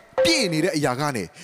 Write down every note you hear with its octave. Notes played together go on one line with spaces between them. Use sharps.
C5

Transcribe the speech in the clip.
ပြည့်နေတဲ့အရာကနေ